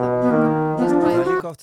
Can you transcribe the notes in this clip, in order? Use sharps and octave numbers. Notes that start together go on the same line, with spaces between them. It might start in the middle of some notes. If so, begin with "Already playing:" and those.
Already playing: B2
B3
D#3 A#3
F3 B3
D4
D#4
F4
F#4